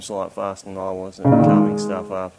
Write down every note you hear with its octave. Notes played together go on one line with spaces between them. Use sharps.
C#3
A#2
D#3
G#3